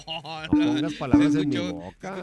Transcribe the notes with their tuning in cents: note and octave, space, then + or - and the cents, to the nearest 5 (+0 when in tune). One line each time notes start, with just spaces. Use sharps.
D4 +30
D4 -5